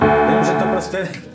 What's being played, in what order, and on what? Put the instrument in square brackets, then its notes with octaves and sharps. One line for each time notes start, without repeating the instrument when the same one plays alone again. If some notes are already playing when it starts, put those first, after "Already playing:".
[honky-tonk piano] D2